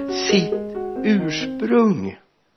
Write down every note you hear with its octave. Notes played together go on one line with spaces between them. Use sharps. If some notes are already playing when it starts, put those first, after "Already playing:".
Already playing: C#4
F#4
G#3
G#3
F#4
C4
D#3
C4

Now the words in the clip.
sitt ursprung